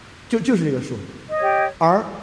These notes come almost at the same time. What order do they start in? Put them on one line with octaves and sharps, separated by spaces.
D#5 C#5 G4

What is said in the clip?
就就是这个数。而